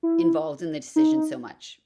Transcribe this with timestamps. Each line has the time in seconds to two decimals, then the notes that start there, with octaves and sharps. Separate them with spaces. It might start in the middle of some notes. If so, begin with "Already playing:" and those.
0.03 E4
0.96 D#4